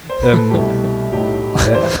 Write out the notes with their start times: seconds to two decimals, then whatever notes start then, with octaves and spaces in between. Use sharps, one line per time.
0.09 C5
0.23 B4
0.36 A4
0.50 C2 B2 A3 G4
1.12 B1 A2 F#3 A3 G4
1.67 D5
1.74 E3 C5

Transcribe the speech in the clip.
Ähm, äh,